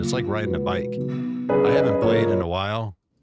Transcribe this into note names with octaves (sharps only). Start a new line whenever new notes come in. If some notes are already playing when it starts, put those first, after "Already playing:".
Already playing: D#2 C#3 F#3 A#3 F4
B2 G#3 D#4 F#4 B4
C#3 F#3 B3 D#4
C#3 F#3 C#4 G#4 B4
B4 D#5
A#2 F#3 A#3 F4 A#4 C#5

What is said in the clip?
It's like riding a bike. I haven't played in a while.